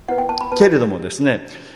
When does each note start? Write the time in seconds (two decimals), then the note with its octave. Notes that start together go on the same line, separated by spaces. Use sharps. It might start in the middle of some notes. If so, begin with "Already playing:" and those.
0.08 E4 B4 F#5
0.18 G5
0.29 A5
0.41 B5
0.52 F#4 B4 A5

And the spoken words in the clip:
けれどもですね